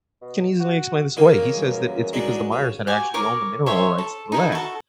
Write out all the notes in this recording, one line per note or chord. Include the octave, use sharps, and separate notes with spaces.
B2
F#4
A#2 C#3 E3 A#3 D#4 F4 A#4
F#2 G3 B4
G#3 D4 D#4 F#4 G#4
C#3
F#4 G4 G#5
A#4 C#5 D6
C5 C#5 E5
A4
D#4 E4 A4
F#4 A4